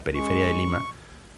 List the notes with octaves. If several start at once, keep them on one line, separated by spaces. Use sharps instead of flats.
G#3 C#4 C#6